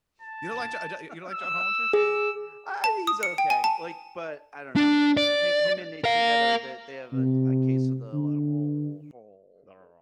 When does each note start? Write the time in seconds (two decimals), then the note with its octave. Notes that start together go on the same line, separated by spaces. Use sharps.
0.22 A5
1.31 E6
1.93 G#4 E6
2.84 A5
3.07 D#6
3.23 C#7
3.38 G5
3.50 G#5
3.64 A5
4.76 D4
5.17 D5
6.04 A#4 F5
7.12 C3
8.13 D3